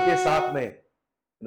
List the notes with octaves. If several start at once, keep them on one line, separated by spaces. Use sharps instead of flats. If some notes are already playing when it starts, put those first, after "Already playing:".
Already playing: F#4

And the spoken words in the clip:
के साथ में यू